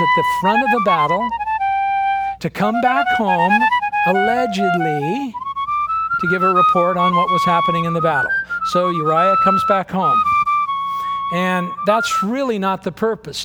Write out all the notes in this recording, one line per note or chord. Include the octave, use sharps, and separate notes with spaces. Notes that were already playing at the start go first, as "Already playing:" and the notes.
Already playing: B5
A#5
G#5
G#5
D6
C#6
C6
B5
B5
A#5
G#5
A5
G5
F#5
F5
F#5
F5
F#5
G#5
A#5
G#5
A5
B5
G#5
G#5
F#5
F5
F5
F#5
G#5
B5
C6
C#6
C#6
D6
E6
F6
E6
F6
E6
D#6
D6
C#6
C6
C#6
D6
D#6
F#6
G6
F6
E6
D#6
C#6
D6
D#6
E6
D#6
D6
D6
C#6
D6
D#6
F6
E6